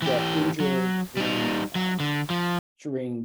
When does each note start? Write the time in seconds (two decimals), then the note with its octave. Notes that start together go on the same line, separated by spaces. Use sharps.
0.02 E3 G4
0.60 F#3
1.17 G3 D#4
1.75 F#3
2.00 D3
2.30 F3